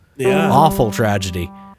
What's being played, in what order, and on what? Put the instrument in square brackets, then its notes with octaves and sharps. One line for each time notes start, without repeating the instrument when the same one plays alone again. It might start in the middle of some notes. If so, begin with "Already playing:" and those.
[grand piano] G3 G4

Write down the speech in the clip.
Yeah. Awful tragedy.